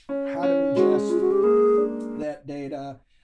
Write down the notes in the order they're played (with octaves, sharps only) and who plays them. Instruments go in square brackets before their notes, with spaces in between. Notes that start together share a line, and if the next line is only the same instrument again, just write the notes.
[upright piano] C#4
C#4
[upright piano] G#3 [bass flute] F#4
[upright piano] G#3 [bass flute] F4
[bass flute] F#4
G4
[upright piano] A#3 [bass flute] G#4
[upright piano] D4